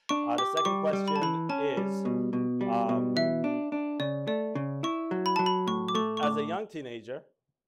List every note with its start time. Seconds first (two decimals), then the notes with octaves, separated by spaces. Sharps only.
0.09 D4 C#6
0.38 G4 D6
0.57 D6
0.65 G3 C#6
0.93 G3
1.08 B5
1.16 A5
1.22 E3 B5
1.49 C#4 A5
1.77 G3
2.05 B2
2.33 B2
2.61 G3
2.89 B2
3.16 E3 E5
3.44 D4
3.72 D4
4.00 C#3 D5
4.27 A3 D5
4.55 C#3
4.83 E4 C#6
5.11 F#3
5.26 B5
5.36 F#3 A5
5.46 B5
5.67 A2 C#6
5.88 D6
5.95 A3 C#6
6.17 C#6
6.23 A2 D6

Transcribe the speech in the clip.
Uh, the second question is um, As a young teenager,